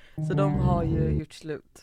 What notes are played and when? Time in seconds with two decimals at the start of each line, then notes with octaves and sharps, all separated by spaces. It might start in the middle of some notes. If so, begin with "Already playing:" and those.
0.18 D#3
0.33 D3
0.54 C2
0.70 F#1
0.91 D2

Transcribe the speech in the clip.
så de har ju gjort slut.